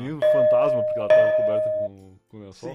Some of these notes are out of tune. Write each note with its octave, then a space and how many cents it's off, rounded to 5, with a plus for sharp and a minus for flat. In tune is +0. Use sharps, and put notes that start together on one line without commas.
D#5 -25
D#5 +0